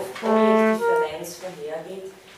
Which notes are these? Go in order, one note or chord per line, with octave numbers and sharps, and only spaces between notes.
A3
A#4